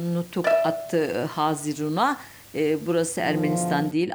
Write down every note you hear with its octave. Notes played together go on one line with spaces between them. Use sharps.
D5 E5
E2 B2 D3 F3